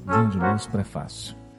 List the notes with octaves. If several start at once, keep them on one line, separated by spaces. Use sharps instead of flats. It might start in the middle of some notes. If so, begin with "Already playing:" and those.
C#4 F4 A4
A#3 C#4 F#4 C5 F#5